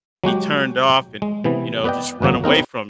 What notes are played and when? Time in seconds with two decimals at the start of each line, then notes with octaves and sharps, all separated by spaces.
0.24 F#3 G#3 F#4 G4
1.22 G#3
1.44 C3 E3 B3
1.84 B3 B4 D5 D#5 G5
2.22 G#1 C#3 F#3 A#3 F#4
2.44 B3 C4 D#4 A#4